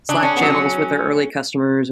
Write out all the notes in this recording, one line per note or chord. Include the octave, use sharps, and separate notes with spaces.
C#3 D4
C#4
B3
F#3
C#4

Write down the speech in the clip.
Slack channels with our early customers.